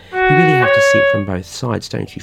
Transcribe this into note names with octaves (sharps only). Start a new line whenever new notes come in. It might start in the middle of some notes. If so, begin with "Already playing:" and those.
F#4
C#5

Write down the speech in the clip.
you really have to see it from both sides, don't you?